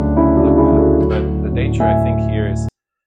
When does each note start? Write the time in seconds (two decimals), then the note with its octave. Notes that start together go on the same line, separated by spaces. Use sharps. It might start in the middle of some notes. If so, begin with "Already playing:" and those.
Already playing: D2 C#3 F#3 D4
0.16 C#3 C#4 E4
0.37 D4 F#4
0.44 C#3
0.57 E4 G#4
0.71 D2
0.78 F#4 A4
0.98 F#3
1.25 F#3
1.53 A2
1.80 A2 E5 G#5